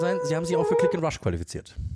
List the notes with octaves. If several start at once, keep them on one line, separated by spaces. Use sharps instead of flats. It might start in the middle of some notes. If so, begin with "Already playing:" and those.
Already playing: B4
A#4
G#4
A#4
B4